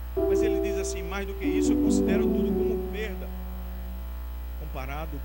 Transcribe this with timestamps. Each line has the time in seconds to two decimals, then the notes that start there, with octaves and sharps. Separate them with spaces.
0.16 E4 G4
1.43 D4 F#4
1.65 B3 D4
1.86 G3 B3
2.07 F#3 A3
2.27 G3
2.49 F#3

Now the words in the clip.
Mas ele diz assim: mais do que isso, eu considero tudo como perda, comparado